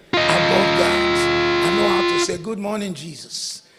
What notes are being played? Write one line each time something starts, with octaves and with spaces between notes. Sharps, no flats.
F4 D#5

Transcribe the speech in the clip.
above that. I know how to say, Good morning, Jesus.